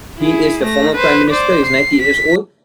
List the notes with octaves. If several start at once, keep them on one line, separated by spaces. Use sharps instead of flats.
E4 G#4
A3 A#6
B4 C5
C5 D5
C7
B6